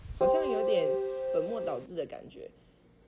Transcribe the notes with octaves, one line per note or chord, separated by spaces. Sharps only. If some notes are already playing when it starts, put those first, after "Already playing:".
G4 C5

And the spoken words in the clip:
好像有点本末倒置的感觉。